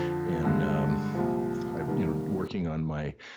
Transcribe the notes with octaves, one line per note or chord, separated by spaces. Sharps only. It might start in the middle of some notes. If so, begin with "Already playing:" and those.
Already playing: F2 D3 F3
G2 D3 G#3
C2 A#2 F3
C3 D#3 G3 A#3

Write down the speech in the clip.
And um, I, you know, working on my